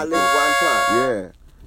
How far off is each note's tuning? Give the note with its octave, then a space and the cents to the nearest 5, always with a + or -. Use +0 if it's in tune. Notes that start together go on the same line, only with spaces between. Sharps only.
C#5 +0 F5 +0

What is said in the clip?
all is one part. Yeah.